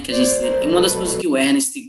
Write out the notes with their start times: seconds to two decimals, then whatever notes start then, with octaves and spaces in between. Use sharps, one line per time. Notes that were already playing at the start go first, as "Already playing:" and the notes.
0.11 B2 F#3 A3 C5 D5
0.42 A#4 C5
0.73 A4 B4